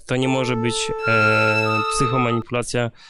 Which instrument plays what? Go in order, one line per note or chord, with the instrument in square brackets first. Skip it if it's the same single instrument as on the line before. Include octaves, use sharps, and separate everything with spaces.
[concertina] A4
[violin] E6 [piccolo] F6
[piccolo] D#6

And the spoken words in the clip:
to nie może być e, psychomanipulacja,